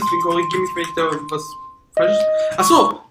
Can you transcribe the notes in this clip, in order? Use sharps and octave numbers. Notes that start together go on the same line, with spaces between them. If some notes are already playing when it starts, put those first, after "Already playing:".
C6
D#5
C#6